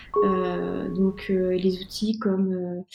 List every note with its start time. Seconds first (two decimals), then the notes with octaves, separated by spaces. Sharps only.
0.14 G#4 C#6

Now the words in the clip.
Heu, donc heu, les outils comme,